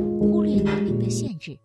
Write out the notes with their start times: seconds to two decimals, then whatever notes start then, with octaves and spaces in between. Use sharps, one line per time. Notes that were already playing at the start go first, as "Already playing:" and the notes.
Already playing: G#3 F4
0.21 G#3
0.53 G3
0.87 A#2